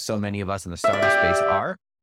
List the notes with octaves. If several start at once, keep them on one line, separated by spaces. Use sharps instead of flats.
E5
D5
G4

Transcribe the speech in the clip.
So many of us in the startup space are.